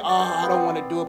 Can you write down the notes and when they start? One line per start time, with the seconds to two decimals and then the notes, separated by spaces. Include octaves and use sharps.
0.09 D5
0.20 C5
0.31 C4
0.43 B3
0.54 C4